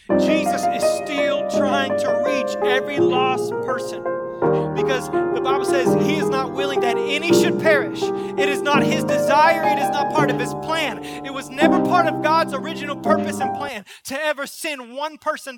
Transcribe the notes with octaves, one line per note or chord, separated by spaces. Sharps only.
G2 F3 C4 D#4 D5
D#5
F5
F5
D#5
D5
G#2 G3 D4 D#5
F5
D5
D5
C5
G#4
A#1 A#2 F3 G#3
G#4
G#4
A#4
C5
C5
D#2 D#3 G3 A#4
G#4
F4
G4
G4
F4
G2 D#3 G#3 D4 G4
G#4
G4
G4
A#4
C2 A#2 F3 G#3 D4 A#4
G#4
G4
G4
G#2 D#3 A#3 D4 A#4
C5
D5
D#5
G5
G#5
G5
G#5
D#2 D3 G#3
C2 C3 G3 C4 D#4 G5
G5
G#2 G3 D4 F5
G5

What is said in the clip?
Jesus is still trying to reach every lost person. Because the Bible says he is not willing that any should perish. It is not his desire. It is not part of his plan. It was never part of God's original purpose and plan to ever send one person